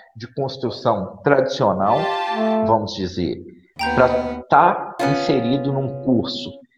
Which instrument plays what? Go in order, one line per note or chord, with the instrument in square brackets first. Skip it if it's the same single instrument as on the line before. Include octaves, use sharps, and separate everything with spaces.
[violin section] F4 G4 A5
[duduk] A3
[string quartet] D#2 B3 [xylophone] G5 A#5 G6
[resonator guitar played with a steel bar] B3 C#4 F4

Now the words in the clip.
de construção tradicional, vamos dizer, para estar tá inserido num curso